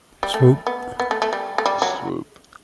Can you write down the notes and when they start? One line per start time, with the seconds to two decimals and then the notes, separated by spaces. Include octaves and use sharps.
0.23 G3
0.34 A3
0.67 B3
1.00 B3
1.11 A3
1.22 A3
1.33 G3
1.58 A3
1.66 G3
1.82 F#3